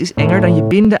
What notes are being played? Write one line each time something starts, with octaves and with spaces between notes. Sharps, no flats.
A2
A2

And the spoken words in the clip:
is enger dan je binden